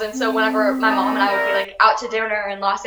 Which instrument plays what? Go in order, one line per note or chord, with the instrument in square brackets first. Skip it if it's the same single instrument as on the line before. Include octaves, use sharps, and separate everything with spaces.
[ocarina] C4
[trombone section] G3 D#4
[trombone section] A1 E4 A#4 [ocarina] D5